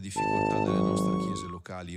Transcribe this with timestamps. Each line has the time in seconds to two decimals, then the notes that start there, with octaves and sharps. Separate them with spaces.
0.16 G#1 A5
0.67 F#3 C#6